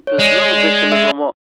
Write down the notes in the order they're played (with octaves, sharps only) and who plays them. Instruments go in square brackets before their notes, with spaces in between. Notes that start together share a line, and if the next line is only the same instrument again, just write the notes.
[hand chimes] C#5
[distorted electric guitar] G#3 [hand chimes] D5
[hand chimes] D5
E5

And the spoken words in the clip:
bizning bishimizga